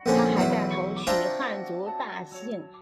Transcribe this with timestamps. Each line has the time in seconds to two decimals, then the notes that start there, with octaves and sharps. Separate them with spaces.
0.06 A#1 D3 C4 C#4 G#4
0.37 B1 E2 F#3 E4
1.07 C4 D4 F4 E5 G5 A#5